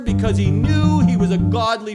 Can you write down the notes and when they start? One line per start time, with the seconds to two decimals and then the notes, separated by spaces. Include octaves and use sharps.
0.08 G2
0.26 G2
0.45 D3
0.64 G2
0.83 F3
1.02 F3
1.20 F3
1.39 G2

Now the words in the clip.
because he knew he was a godly